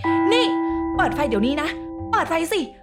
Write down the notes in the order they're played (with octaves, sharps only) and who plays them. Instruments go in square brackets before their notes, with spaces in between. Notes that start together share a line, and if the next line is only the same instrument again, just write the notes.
[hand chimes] E4 G5 B5 B6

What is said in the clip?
นี่เปิดไฟเดี๋ยวนี้นะเปิดไฟสิ